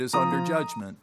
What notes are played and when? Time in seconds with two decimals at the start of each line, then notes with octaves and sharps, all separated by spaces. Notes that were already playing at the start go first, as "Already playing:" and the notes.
0.13 F3 A#5 D#6
0.32 F3